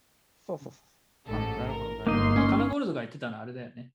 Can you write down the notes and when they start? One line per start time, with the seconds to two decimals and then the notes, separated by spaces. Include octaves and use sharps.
1.26 A1 G#2 A4
1.67 A#4
2.07 G1 A#3 D#4 D#5 C6
2.36 C#4